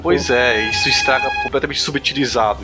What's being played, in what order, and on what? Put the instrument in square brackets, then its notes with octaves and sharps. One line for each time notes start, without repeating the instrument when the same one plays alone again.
[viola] G#5